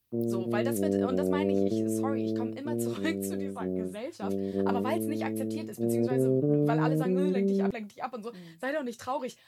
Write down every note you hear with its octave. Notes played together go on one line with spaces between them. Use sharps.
A#2
A#2
G2
F#2
G2
A2
A#2
G2
F#2
G2
G2
A2
A#2
C3
D3
D#3
F#3
G3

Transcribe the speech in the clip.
So, weil das wird, und das meine ich, ich, sorry, ich komme immer zurück zu dieser Gesellschaft, aber weil es nicht akzeptiert ist, beziehungsweise weil alle sagen, äh, lenk dich ab, lenk dich ab und so, sei doch nicht traurig.